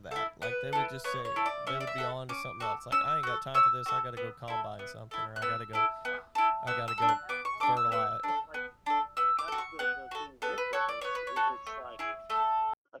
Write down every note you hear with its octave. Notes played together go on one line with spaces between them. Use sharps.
E4 A4
B3 B4
E4 A4
B3 C#5
C#5
E4 A4
D5
C#4 E5
D5
E5
F#4 A4
C#4 D6
F#4 A4
C#4 E6
F#4 A4
C#4 E6
F#4 A4
B3
E4 A4
B3
E4 A4
F#6
B3 E6
E4 A4
B3
E4 A4
B3 E6
E6
D4 A4
F#6
B3 D6
C#6
D4 A4 D6
E6
B3 E6
D4 A4
B3
D4 A4
B3 E6
D6
F#4 A4
C#6
B3 F#5
F#4 A4
B3 A4
B4
F#4 A4 C#5
D5
B3 C#5
B4
C#5
F#4 A4
A3
E4 G#4
A3 A4